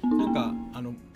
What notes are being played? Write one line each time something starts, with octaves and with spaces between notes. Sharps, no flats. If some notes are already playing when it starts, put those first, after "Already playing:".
B3
D#4
C#4
A#3